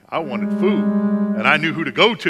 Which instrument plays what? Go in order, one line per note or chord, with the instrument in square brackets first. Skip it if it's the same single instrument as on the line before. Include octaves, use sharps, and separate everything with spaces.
[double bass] G3 G#3